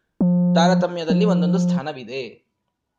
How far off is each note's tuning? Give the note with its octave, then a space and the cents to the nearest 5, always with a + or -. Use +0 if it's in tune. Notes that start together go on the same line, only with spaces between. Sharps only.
F3 +25
F3 +25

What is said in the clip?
ತಾರತಮ್ಯದಲ್ಲಿ ಒಂದೊಂದು ಸ್ಥಾನವಿದೆ.